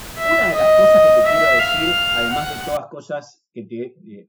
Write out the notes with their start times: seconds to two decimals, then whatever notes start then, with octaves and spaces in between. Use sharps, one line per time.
0.17 E5
0.53 D#5
1.24 E5
1.59 F5
2.30 F#5